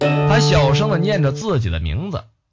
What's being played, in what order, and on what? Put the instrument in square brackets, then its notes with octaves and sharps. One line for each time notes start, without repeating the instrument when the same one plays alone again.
[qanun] D3 D#5 E5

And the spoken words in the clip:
他小声的念着自己的名字。